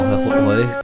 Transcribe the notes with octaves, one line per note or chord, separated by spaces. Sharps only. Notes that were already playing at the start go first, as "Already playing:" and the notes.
Already playing: C4
C#4